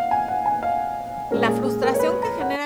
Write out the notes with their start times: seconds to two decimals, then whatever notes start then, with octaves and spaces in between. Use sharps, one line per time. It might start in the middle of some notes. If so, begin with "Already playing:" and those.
Already playing: F5 F#5
0.11 G#5
0.28 F#5
0.46 G#5
0.63 F5
1.31 A#2 G#3 C#4 A#4
1.48 G#4
1.65 G#4
1.83 A#4
1.94 C#5
1.99 B4
2.22 A#5
2.40 F#5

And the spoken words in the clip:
La frustración que genera